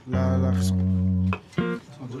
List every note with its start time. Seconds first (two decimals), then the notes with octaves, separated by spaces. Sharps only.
0.13 F#2
1.58 F3 A#3